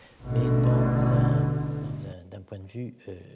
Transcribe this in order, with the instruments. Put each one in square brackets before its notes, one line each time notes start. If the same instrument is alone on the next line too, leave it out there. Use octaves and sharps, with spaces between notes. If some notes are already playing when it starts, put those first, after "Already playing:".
[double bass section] A1 B2 D3